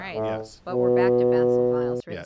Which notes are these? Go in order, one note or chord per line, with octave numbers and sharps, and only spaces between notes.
A2
B2